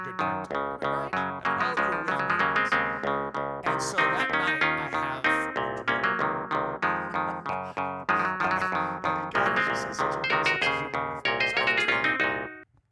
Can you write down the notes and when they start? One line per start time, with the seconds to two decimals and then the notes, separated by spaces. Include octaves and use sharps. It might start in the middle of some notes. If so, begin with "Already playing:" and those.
Already playing: F#3
0.19 F#2 D#3
0.51 C#2 C#3
0.82 C#2 C#3
1.13 F#2 C#3 F#3
1.45 F#2 C#3 F#3 A#3
1.60 F3 G#3
1.77 C#2 C#3 F3 G#3
1.92 F3
2.08 C#2 C#3 F#3
2.19 F#3
2.30 F3 G#3
2.39 D#2 C#3 F#3 A#3
2.56 G#3 C4
2.72 D#2 C#3 G#3 C4
3.03 C#2 C#3
3.34 C#2 C#3
3.66 C2 C3 D#3
3.98 C2 C3 D#3 C4 D#4
4.20 C4
4.30 D#2 D#3 C#4
4.47 D#4
4.61 D#2 D#3 C#4 F4
4.93 D#2 D#3
5.24 D#2 D#3 C4 D#4
5.56 C2 A#2
5.88 C2 A#2 A#3 C#4
6.04 F#3 A#3
6.19 C#2 C3 D#3
6.51 C#2 C3 D#3
6.82 F2 D#3 F3 G#3
7.14 F2 D#3
7.46 F#2 C#3
7.77 F#2 C#3
8.09 F#2 D#3 F3 G#3
8.19 F3
8.25 F#3
8.40 F#2 D#3 F3
8.51 F#3
8.62 F#3
8.72 F2 D#3
9.04 F2 D#3
9.35 C2 A#2 F3 G#3
9.46 F#3 A#3
9.56 G#3 C4
9.67 C2 A#2
9.99 C#2 C3 D#3
10.24 C5
10.30 C#2 C3 D#3 F#4 A#4
10.46 F#4 A#4
10.62 D#2 C#3 G#4 C5
10.94 D#2 C#3
11.25 C2 A#2 A#4 C#5
11.40 C5 D#5
11.57 C2 A#4 C#5
11.61 A#2
11.67 F#4 A#4
11.77 F4 G#4
11.88 C2 A#2 C#4 F4
12.04 C4 D#4
12.20 C2 A#2 D#4 F#4